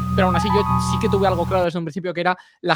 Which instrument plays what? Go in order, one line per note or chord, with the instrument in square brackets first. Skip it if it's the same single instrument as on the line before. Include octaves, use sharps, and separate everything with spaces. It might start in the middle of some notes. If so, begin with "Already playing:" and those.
Already playing: [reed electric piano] E2 B2 F#3 D#6
D#6
G#5
A5
B5
C#6
E2 B2 F#3 D#6